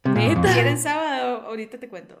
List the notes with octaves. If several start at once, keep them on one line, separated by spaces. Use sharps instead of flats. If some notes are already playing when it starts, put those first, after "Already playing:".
C3
A#2
G#2
F2
A#2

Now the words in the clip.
neta. Si era en sábado, ahorita te cuento.